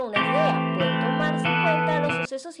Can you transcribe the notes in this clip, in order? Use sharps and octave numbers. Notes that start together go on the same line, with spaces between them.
E3 A3 C4 G4
E3 A3 C4
E3 B3 A4
E3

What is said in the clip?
una idea. Pueden tomarse en cuenta los sucesos